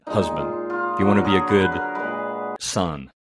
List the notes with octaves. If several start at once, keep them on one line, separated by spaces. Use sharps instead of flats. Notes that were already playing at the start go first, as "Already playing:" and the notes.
A#2 G#3 D#4
F4
F4
D3 F#3 F#4
A#4
G#4
B4
A#4
A#2 G#3 B4